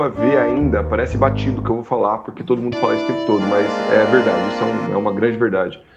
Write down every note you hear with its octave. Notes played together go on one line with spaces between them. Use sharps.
D4
D#2
G#1
D4 E4 D5
G#3 A#3 C4 D4 F4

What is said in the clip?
a ver ainda, parece batido que eu vou falar, porque todo mundo fala isso o tempo todo, mas é verdade, isso é, um, é uma grande verdade.